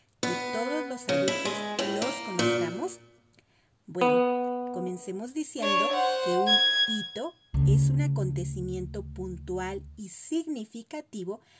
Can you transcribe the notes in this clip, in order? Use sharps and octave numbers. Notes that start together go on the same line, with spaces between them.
B3
C#3
E4
G#3
A2
A#3
A#2
B3
D4 C#5
C5 F#5
G#6
D2 C#3